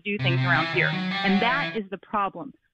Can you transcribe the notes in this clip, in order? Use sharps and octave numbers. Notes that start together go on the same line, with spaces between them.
C3
C3
E3
D#3
F#3
G3
F#3
E3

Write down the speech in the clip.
do things around here. And that is the problem.